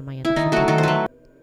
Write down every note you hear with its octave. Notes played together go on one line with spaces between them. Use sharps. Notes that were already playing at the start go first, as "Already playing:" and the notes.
E4
D#3 D#4
F#3 A3 F#4
D#3 A4
C5
F#3 A3 B4